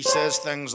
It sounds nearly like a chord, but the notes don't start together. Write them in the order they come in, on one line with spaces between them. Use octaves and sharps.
C5 C#5 C6 A5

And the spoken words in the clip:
says things